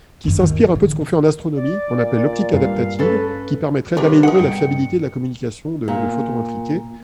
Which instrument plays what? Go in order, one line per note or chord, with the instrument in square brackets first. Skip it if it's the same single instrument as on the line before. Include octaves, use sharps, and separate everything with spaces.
[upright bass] G2 D#3
D#2 D#3
A1 D3
[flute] D5
[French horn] A#2
[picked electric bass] G2 [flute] F5
[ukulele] C#4 A4 [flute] B4
[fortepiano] G2 C3 B4 [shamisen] G4 A#4 C#5
[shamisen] D#4 F#5 [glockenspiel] C#7
[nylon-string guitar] G2 B2 [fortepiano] G5
[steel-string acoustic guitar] A#2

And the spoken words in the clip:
qui s'inspire un peu de ce qu'on fait en astronomie, qu'on appelle l'optique adaptative, qui permettrait d'améliorer la fiabilité de la communication de, photons intriqués